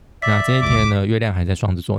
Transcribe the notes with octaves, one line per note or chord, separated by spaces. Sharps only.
D5 E5 B6
F#1 C#2 D6